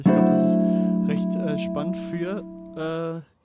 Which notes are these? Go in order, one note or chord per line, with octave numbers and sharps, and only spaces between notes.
F#3 A3 D4 E4 F#4 C5